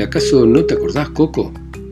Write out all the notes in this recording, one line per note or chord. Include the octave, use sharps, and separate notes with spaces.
G#4